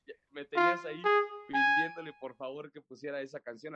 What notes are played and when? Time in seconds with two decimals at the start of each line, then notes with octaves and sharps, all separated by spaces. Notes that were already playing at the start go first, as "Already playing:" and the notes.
0.56 F4
1.05 G#4
1.54 G#5